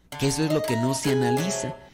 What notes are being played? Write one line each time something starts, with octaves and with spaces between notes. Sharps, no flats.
D3
D#5
E4 A#5
G#4 B4 G5 G#5
C3 F#3 A3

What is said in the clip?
que eso es lo que no se analiza.